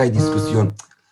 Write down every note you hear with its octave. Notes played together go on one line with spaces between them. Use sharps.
D#3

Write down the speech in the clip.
hay discusión.